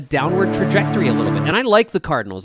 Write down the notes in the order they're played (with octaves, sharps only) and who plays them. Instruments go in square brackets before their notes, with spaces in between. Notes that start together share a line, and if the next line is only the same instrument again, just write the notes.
[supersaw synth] A2 D3